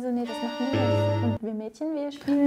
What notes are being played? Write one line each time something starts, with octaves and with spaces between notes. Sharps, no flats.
D4 A#5
G#2 E4 D5